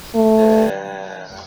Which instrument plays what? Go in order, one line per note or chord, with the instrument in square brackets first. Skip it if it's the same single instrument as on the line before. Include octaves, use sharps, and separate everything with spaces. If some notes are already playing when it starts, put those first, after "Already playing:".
[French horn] A3